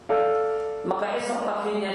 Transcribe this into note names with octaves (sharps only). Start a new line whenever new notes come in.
A4 D5 F5